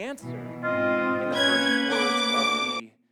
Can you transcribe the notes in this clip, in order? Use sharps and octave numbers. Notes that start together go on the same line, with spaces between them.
B2 E3
G#2 C4 F4 D#5
A#3 C#4 B4 G#6
B3 D6
D2